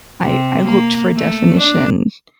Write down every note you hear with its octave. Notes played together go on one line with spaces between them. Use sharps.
C3
A#3
A3
D4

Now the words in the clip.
I, I looked for a definition